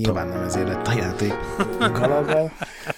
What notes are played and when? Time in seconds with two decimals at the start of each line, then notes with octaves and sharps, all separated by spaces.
0.16 A#2 C#4
0.35 A#2 D#4
0.54 A#3 F#4
0.73 F#3 G#4
0.92 A#2
1.11 A#2
1.30 D#2 A#4
1.50 D#2
1.69 F#3
1.88 D#3
2.07 D#2